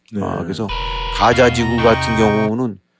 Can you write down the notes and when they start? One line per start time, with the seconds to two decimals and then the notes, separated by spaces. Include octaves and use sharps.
0.69 E1 A#4 B4
1.32 E2 B2 F5
1.60 A#5
1.78 C3 D#4 G5 C#6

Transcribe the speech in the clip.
네. 아, 그래서 가자 지구 같은 경우는